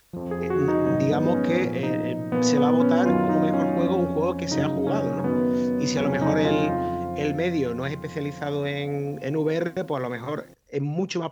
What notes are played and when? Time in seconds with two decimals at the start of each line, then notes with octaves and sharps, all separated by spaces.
0.13 F2 F3
0.31 G#4
0.50 F#4
0.68 D#4
0.86 G#2 D#3 F#3 D#4
1.11 B3
1.35 C#4
1.59 A#2 F3
1.83 D#4
2.32 A#2 F3 B3
2.57 B3
2.80 C#4
3.05 F#2 D#3 F#3 F4
3.29 D#4
3.53 C#4
3.78 F2 F3 C#4
4.51 F#2 C#3 F#3 D#4
4.87 C#4
5.23 F#2 D#3 F#3 B3
5.97 F2 C#3 F#3 C#4
6.21 D#4
6.45 F4
6.69 F2 F3 F4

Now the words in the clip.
eh digamos que se va a votar como mejor juego un juego que se ha jugado, ¿no? Y si a lo mejor el, el medio no es especializado en, en, VR, pues a lo mejor es mucho más